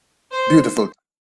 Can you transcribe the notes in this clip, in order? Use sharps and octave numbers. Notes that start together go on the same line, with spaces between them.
C5